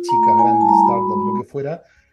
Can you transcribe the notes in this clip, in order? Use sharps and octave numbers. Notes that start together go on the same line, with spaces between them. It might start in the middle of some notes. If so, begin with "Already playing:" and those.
Already playing: F4
A#5
A3
A#5
E4 G#5
G3 A5
A#5
F#4 B5
G#3